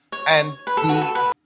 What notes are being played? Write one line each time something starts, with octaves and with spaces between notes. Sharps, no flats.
C#5
B4
A4
F#4
A4
B4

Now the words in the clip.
and the